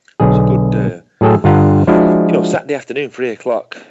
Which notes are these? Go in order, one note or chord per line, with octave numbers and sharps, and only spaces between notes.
B1 D3 G#4
A2 F#3 G#4 A4 G5
G2 D3 F4 F#5 A#5
F3 G#3 D4 E4 F#4